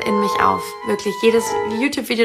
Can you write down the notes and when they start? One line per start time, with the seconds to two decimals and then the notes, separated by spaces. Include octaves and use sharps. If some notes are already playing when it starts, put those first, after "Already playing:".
Already playing: A4 B4 C6
0.31 G#4 A#4
0.80 B5
1.28 A#4
1.37 A4
1.46 G#4 A#4
1.70 A5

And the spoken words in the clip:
in mich auf. Wirklich jedes YouTube-Video,